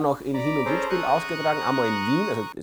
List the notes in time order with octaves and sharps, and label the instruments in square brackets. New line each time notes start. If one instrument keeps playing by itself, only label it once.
[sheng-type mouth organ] D5 A#5 B5 D6
C#4 G#4 A4 C5 A#5
A#5 C#6 D#6 F#6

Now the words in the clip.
noch in Hin- und Rückspiel ausgetragen, einmal in Wien, also die